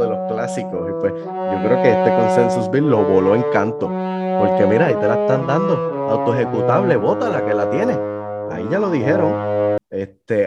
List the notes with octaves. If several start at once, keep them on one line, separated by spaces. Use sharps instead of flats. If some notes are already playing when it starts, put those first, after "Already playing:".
Already playing: F#3
E3
F#3
D3
F#3
G#3
E3
C#3
B2
G#2
A2
G#2